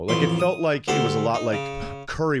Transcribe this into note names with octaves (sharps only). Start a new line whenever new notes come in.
A1 F2 B4 C6
D#6
D2 G4 A4 F#5 C6
D#4
C#3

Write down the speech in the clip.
Like it felt like it was a lot like Curry.